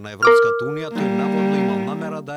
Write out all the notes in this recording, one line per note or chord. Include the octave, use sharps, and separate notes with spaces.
A#4 D6 F6
G3 A#3